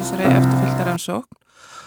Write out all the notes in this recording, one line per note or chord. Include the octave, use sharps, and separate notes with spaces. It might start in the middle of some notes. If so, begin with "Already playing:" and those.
Already playing: C2 C3 F3 F4
C2 C3 F3 C4 F4